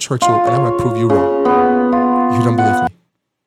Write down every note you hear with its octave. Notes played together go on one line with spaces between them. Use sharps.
F4
C#5
C#3
B3
F4
F#5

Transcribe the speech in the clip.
Churchill, and I might prove you wrong. You don't believe me